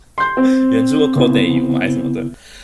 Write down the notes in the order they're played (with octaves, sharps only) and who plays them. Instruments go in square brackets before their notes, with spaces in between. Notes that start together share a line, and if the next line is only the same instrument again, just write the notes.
[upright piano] C6 G6
C4
[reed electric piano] C#3 B3 E4